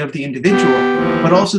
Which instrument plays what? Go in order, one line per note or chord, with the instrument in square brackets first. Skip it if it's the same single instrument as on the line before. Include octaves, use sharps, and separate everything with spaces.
[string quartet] B3 [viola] G4
[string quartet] D#2 E3 F3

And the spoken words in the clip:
of the individual, but also